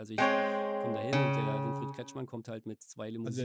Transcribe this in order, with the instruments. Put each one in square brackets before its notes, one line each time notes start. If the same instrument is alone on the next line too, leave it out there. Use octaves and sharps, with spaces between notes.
[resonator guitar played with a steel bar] G#3 C4 [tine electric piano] C#5 G5
[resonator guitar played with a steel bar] C#3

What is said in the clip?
Also ich kommen da hin und der Winfried Kretschmann kommt halt mit zwei Limousinen.